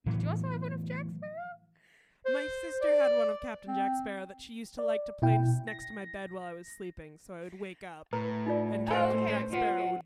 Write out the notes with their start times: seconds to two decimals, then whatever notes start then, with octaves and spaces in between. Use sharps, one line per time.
0.06 A2 E3 F#3 B3
2.25 C5
2.82 D5
3.68 C4
4.79 D5
5.22 B2 E4 G5
5.67 A#6
8.13 A2 B4 A#5
8.46 D#4 F4 D5
8.91 A4 B4 C5 D#5 G#5 A5
9.53 F4 F#5